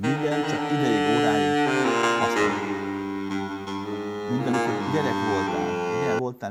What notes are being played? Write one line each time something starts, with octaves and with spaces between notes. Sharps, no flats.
D#3
D3
D3
D#3
D3
C3
A#2
A#2
A#2
G#2
G2
G2
G2
G2
G2
G#2
A#2
A#2
G#2
G2
F2